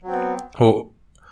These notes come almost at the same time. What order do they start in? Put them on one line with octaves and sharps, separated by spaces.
F#3 C4 B3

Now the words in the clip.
Och